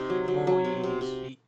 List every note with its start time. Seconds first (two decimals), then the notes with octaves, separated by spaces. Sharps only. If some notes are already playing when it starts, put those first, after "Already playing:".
Already playing: C3 D#4
0.10 F#3
0.28 F#3
0.47 F#3
0.65 C3
0.83 C3
1.01 C3